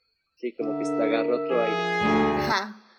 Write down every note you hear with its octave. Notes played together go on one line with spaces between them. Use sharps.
D3 A#4 E5
F3 G#4
D2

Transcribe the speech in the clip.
Sí, como que agarró otro aire. Ajá,